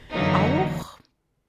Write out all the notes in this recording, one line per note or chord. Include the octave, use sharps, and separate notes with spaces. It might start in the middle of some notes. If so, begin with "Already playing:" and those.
F#2 D3 E3 F#3 A#3 D#4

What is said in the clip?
auch